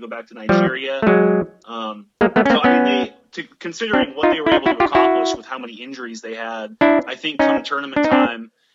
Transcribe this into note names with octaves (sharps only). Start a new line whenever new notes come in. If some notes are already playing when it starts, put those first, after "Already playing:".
F3 G3
A3
F#3 G#3
G#3 A#3
A3 B3
C#4
A#3 C4
B3 C#4
C4 D4
D#4 F4
E4
D#4 F4
E4 F#4
F4 G4
E4 F#4
D4 E4
C#4 D#4
D4
D#4
C4 D4